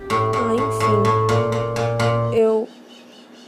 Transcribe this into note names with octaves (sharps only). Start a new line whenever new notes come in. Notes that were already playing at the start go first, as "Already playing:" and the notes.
Already playing: G4
A2
A2
A2
A2
A2
A#2
A#2
A#2
A#2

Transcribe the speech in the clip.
Ah, enfim. Eu.